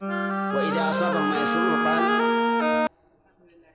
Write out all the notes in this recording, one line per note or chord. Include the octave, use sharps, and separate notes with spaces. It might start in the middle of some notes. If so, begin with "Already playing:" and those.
Already playing: G3
F4
G4
G#4
A#4
C5
G#4
A#3 G#4
G4
G#4
A#4
D#4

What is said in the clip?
وإذا أصابه ما يسره قال